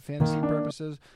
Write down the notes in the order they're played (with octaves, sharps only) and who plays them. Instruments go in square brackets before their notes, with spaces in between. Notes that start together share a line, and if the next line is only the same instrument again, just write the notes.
[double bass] D#3 [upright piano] A#3
[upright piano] D4